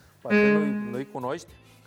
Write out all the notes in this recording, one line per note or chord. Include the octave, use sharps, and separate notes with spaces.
G#3